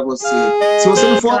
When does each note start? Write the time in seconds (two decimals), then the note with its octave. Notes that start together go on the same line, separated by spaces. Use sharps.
0.25 G#4 F5
0.61 D#5
0.97 C5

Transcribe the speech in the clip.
você. Se você Sim, não for claro.